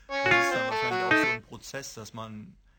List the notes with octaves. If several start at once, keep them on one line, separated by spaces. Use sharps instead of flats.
C#4 C#5
F#4
C#4 F4 C#5
C4 C5
A3 A4
F#3 F#4
A3 D#4 A4